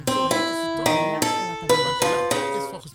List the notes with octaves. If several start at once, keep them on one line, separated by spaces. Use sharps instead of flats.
C4
E4
D#3
A4
B4
F3
C#3